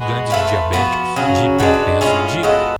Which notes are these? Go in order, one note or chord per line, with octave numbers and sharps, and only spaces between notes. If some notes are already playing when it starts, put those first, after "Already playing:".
Already playing: G#3 B3 F#4
A3 F4 B4
F3 B3 F#4
C#3 F#3 C#4 F#4
G#3 D4 F#4 B4
A2 G#3 C#4 F4
G#3 B3 F#4 A4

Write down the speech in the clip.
grande de diabéticos, de hipertensos, de